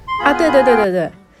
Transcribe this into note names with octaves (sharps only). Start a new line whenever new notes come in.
C6
B3 F4 G#4 B5
G#5
B5
G#5
G5